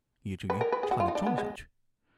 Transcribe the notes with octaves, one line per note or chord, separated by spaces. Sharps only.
B4
A#4
B4
G#4
F#4
F4
D#4
D4
B3
G#3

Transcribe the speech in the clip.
以至于差点撞上去。